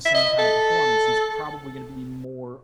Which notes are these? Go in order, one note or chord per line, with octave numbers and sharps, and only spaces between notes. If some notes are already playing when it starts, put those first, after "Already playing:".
E5
D#5
A4